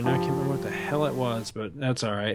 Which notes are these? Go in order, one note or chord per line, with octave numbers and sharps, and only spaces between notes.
G2 F3 G3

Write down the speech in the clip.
Now I can't remember what the hell it was, but that's all right.